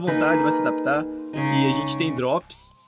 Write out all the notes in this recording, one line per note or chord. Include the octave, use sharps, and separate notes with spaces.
A#3 D#4 G#4 B4
C#3 G#3 D#4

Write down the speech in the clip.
vontade, vai se adaptar. E a gente tem drops.